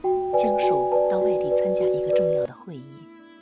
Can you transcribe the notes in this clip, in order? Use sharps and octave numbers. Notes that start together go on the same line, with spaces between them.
F#4 G5
B4 D5 G#5
F#4 G#5
B4 D5 A5
F#4
B4 D5
F#4
B4 D5